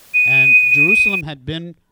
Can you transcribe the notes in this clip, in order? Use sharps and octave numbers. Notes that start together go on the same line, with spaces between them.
D#7